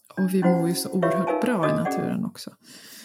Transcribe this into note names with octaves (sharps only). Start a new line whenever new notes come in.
D4
C#4 E4 F#4 C5 F#5
F4 G4 B4 C#5 E5 F5
D#4 A#4 B4 F5 G#5 A5
D4 F#4 A4 D#5 D6 D#6
C#4 G#4 D5 F#5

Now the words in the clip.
Och vi mår ju så oerhört bra i naturen också.